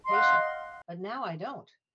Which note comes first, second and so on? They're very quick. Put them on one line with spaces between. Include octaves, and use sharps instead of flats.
C6 D#5 F5 F#5